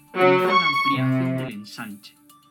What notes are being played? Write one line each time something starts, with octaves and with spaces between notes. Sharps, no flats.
F#3
C#6
C3